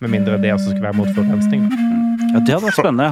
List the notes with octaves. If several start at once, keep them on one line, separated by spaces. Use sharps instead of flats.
G3
G#3
G3
G#3
C4
A#3
A#3